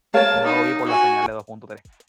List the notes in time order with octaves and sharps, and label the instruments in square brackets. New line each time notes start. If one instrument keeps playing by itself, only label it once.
[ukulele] A#4 C#5 F5 [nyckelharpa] A5
[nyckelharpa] D#4
F#4 G#5